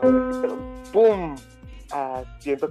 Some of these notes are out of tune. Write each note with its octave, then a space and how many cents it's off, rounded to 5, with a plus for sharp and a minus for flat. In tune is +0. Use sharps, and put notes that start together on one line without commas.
C4 -45